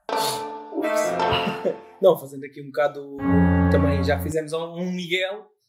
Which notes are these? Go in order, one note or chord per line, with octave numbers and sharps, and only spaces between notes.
A3 D4
A3 A#3 D#4
F2 B2 F3
A3 A4
F2 C#4